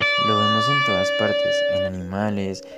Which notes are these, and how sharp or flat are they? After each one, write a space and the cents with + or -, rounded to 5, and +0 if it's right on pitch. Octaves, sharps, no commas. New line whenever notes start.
D5 -20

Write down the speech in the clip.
lo vemos en todas partes, en animales,